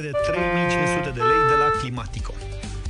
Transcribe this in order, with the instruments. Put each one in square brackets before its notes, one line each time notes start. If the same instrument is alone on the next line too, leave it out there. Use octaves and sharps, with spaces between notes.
[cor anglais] D5
F3
A4